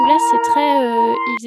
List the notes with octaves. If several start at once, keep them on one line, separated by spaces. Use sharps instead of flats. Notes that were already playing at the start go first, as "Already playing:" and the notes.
Already playing: E4 A#5
A#4
A#4
A#4 A#5
E4 A#5
C6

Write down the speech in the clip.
Glass, c'est très euh, Ils